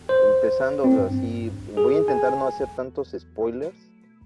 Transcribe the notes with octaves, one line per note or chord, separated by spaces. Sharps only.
C5
C4
G2
G#4
G#5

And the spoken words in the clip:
empezando así, voy a intentar no hacer tantos spoilers